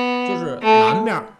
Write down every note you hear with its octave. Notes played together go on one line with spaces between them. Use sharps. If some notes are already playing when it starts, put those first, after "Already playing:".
Already playing: B3
A3